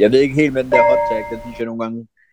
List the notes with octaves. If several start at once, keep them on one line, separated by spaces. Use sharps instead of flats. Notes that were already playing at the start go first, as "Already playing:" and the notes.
D5 A#5 C7